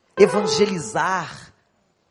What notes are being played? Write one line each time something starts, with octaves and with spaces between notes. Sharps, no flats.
C5
F#4
B4
G#4
A4